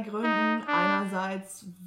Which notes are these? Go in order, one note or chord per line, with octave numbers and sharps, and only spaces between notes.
D#4
D4